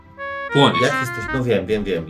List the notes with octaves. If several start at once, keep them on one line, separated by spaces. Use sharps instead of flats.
C#5
A#4
C#6
C4
F4
D#4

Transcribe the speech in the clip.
Płoniesz. jak jesteś? No wiem, wiem, wiem.